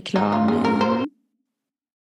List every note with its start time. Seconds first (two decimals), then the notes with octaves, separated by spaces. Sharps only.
0.16 G#1 D#4
0.32 F4
0.41 F#2 C#3 F#3
0.48 G#4
0.65 A#2 A#4
0.81 C5
0.89 C#4